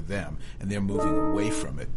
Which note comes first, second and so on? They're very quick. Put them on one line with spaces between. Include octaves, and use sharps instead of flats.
D4 A4 D#5 D#4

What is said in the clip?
them, and they're moving away from it.